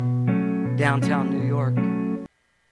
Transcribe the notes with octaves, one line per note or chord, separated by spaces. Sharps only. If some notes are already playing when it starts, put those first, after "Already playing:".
Already playing: B2
F#3 A3 C#4
B2
F#3 A3 C#4
B2
F#3 A3 C#4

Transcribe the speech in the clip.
downtown New York.